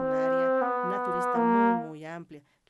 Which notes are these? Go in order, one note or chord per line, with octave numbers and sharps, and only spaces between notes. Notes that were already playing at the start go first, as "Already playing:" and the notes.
Already playing: C4
B3
A#3